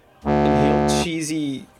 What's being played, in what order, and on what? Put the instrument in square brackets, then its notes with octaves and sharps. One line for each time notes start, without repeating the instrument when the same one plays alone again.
[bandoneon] D2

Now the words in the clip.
een heel cheesy